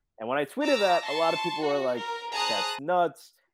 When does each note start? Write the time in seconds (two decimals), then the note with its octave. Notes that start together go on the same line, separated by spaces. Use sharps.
0.63 A#5 D6 E6 A#6
1.04 A5 C6 C#6
1.62 F#4
1.96 A#4
2.33 G#4 C5 A5 A#5 D#6 F#6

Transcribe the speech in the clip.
And when I tweeted that, a lot of people were like, "That's nuts!